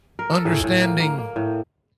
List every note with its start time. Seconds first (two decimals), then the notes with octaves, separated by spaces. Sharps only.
0.19 A#4
0.32 A4
0.45 A2 G#4
0.64 A2
0.82 A#3
1.00 A#3
1.18 A#3
1.36 A2